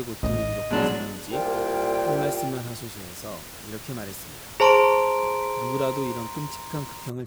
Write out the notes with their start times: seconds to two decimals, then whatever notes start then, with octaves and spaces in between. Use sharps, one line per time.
0.23 A1 D#5
0.71 B2 F#3 G#3 D4
1.32 C2 A#2 F4 G5
4.60 G#4 C5 A5 A#5 C6 D7